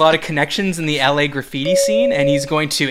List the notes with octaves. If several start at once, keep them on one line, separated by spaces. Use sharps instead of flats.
C#5